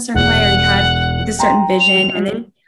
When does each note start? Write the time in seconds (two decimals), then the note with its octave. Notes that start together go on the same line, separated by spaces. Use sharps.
0.14 E1 F#5
1.39 G5 A#5 C6
1.80 F7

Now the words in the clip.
certain way, or you had like a certain vision, mm-hmm. and then, mm-hmm.